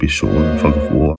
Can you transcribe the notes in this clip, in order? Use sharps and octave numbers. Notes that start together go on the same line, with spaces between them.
A3 A#3 F#4 C5 C#5 D#5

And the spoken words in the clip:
be sure in the fog of war.